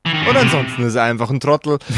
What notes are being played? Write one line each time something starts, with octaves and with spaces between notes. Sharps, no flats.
E3
D#3
F#2
B2
C3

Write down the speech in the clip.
Und ansonsten ist er einfach ein Trottel.